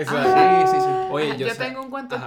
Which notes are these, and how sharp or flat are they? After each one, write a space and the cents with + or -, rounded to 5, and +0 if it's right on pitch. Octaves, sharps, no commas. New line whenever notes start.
F#4 +30